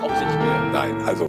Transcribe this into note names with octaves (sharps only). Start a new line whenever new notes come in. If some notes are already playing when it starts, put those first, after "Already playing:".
Already playing: A#3 A4 A5
C2 G4 G5
D#3 A4
C3 A#3 A#4
A2
A2
A#3
G3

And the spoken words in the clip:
auch nicht, nicht mehr. mehr. Nein, also